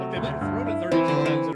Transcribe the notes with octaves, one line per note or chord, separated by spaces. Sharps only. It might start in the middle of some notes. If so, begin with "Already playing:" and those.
Already playing: C3 F#3 A3
D2
G2
E4
E3 C4
D3
C4
E3